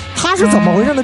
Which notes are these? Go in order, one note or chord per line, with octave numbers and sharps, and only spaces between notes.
G#3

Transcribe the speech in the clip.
他是怎么回事呢？